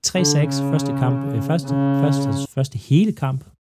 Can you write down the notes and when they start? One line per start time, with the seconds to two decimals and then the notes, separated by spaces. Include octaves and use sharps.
0.16 D3
0.46 C#3
1.66 C#3